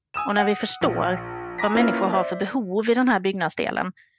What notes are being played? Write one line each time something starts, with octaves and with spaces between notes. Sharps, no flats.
G#5 D#6 E6 E7
F#5
A#1
G#5 A#5 D6 A#6 B6
A#3 C#4 E4 F4 B4
C5 D5 E5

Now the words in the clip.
Och när vi förstår vad människor har för behov i den här byggnadsdelen